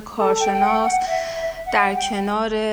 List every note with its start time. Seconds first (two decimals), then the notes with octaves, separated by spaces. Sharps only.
0.18 A4
0.40 G5
0.52 G5
0.63 F#5
0.84 F#5
1.07 E5
1.36 E5
1.66 F#5
1.96 G5